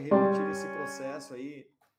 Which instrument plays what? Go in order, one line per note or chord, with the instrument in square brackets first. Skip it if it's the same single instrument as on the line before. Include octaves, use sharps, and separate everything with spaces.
[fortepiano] G3 D5 C6 [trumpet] C#4